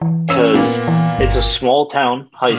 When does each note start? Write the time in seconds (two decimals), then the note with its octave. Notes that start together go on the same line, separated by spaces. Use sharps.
0.01 E3
0.29 C#4 E6
0.54 A#2 A#3 B3
0.88 E3
1.19 G1